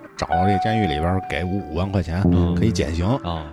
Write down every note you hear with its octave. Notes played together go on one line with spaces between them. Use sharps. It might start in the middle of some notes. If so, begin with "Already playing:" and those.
F#5
F2